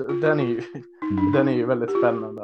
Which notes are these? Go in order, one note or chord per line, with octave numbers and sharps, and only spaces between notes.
F4
F4
F4
D#4
D4
D#4
G4
F4